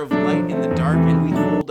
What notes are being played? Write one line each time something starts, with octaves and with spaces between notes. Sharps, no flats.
F#3 A3 D4
F3
A3 C4
E2
C3 E3 A3
D#3
F#3 A3 D4